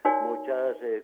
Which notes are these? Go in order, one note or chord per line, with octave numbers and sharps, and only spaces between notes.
D#4 F#4 A#4 C#5 D5 G#5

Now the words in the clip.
muchos eh,